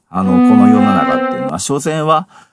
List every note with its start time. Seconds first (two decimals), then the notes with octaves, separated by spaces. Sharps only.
0.24 B3
0.75 C4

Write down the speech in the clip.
あの、この世の中っていうのは、所詮は、